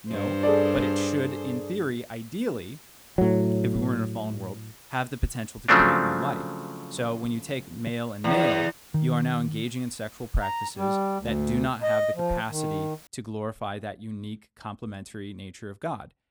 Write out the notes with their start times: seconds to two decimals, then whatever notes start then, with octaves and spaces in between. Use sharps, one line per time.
0.11 G2 C5
0.43 G#4 A4 D5
3.18 A2 F#3
5.68 C#3 F3 F#3 A3 C4 D4
8.24 E2
8.94 D#3
10.42 A#5
10.77 G3
11.19 D2
11.83 D#5
12.15 F3
12.49 D#3